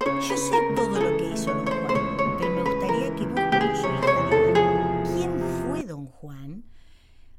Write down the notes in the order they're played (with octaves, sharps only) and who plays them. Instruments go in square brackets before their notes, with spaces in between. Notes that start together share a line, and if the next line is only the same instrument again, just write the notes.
[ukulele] C5
[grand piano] C#3 [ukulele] C#5
[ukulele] B4
[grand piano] C#3
[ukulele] A#4
[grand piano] C#2
[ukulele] A#4
G#4
[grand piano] E3 [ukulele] A4
[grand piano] A3
[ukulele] C#5
[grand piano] A3 [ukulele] C#5
[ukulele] C5
C5
[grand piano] C#2 [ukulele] C#5
[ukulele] C#5
[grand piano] C#2
[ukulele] B4
[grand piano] C#3
[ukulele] B4
[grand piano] E3 [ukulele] A#4
[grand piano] C#2
[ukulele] G4
[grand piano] C#2 [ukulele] G4
[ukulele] G#4
[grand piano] C3 [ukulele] C#5
[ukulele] C5
C#5
[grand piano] E2
[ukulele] A4
[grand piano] F3
[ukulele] G#4
[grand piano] C3
F3
C3